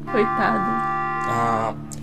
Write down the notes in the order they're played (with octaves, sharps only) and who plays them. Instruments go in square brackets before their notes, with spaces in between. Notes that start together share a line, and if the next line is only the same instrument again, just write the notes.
[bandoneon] F4 G4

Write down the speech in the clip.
Coitado. A,